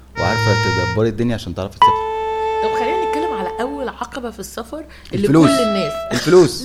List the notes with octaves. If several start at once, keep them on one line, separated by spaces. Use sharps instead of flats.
A2 A#4
A4 B5
E5